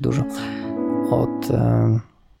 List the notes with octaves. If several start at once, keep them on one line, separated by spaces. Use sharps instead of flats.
A3 C#4
A2
A2 C#4 E4
B3 D4
A2 C#4